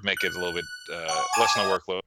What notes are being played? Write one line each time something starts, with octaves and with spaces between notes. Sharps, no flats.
F#6
F#5 C#6
G#5 A5 D6 G#6 D#7 E7
D#5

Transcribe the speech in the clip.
make it a little bit uh, lessen the workload